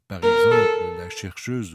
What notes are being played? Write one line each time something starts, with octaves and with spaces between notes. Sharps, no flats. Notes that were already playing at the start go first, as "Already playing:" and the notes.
A#4
A4